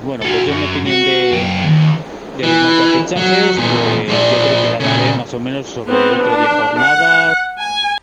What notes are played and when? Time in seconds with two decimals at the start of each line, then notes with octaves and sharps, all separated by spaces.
0.22 F#4 A4
0.48 F#2
0.86 F#4
1.32 F#2 G5
1.64 D#2
2.43 E3
3.17 F#3
3.56 E2 A#2
4.08 A#2 D4
4.80 A#2 C#3
5.87 B3 C4
6.23 D4
6.79 F#5
7.59 G#5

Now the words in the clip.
Bueno, pues yo en mi opinión de del mercado de fichajes, pues yo creo que la daré más o menos sobre dentro de 10 jornadas.